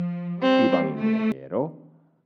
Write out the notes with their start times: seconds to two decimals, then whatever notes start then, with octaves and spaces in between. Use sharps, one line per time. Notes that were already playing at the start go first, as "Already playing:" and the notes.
Already playing: F3
0.42 G3 C4
0.96 A3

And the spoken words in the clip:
이방인들에게로 어,